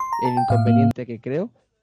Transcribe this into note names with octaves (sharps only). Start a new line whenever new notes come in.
C6
A#5
A5
G5
A2 F5
A#3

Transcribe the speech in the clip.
el inconveniente que creo,